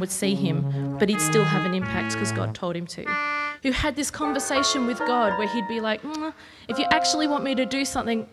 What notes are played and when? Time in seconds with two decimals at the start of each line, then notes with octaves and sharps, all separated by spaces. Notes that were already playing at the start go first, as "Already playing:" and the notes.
0.23 C#3
1.14 D#3 G#4
1.82 A2 C#4
3.07 D4
4.22 D#2 A3 B3 A4 G5
4.56 F2 F4 E5 C#6 F6
5.00 D#4 B4 D5 A#5
5.27 B4 D5 B5 A6
6.69 C4 F5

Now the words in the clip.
would see him, but he'd still have an impact because God told him to. Who had this conversation with God where he'd be like, mm, if you actually want me to do something,